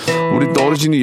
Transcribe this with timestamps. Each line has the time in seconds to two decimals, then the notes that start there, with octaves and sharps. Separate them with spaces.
0.08 E3
0.58 E3